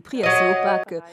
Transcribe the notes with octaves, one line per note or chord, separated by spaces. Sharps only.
F#3 D#5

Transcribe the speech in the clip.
prix assez opaque,